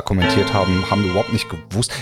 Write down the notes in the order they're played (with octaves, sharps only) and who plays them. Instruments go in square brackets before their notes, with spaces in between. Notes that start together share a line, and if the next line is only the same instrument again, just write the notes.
[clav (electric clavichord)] A1 A3 A5 [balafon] C4 C#5 [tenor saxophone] A#4 [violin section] C6 F6